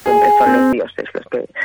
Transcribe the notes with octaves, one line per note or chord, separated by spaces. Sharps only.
G#4
C4